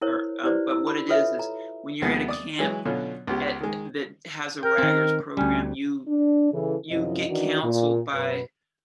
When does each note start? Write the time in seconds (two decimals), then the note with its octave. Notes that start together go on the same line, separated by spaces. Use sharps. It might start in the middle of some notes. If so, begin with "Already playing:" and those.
0.01 E4 A#4 C5 C#5
0.44 E4 G4 B4 C5 D5
0.71 E4 E6
0.87 B5
1.09 F4 A4 B4 C#5 E5
1.39 A#5
2.02 D#2 C3 F3 G#3 B3
2.28 D5 D#6
2.59 E3 F#3 G#3 B4
2.85 B2 D3 F#3 C#4 F4
3.27 C#2 B3 G4
3.61 D#3 G#3
4.63 A#4 G5
4.78 D#3 C4
5.37 D2 G3 C#4
6.07 D4
6.52 C#3 E3 A4
6.89 F#2 C3 F3 E4 D#5
7.28 D#3 E3 D4 D#4 F#4
7.62 A#2
8.13 F#2 B2 B4